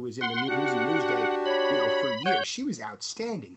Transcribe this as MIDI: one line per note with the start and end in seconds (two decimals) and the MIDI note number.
0.21 0.48 78
0.21 0.48 84
0.48 2.01 62
0.48 2.01 66
0.48 2.01 67
0.48 1.35 78
1.46 2.16 73
1.46 2.23 83
2.26 2.43 73
2.26 2.37 78
2.26 2.43 91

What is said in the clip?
was in the new, who was in Newsday you know, for years. She was outstanding.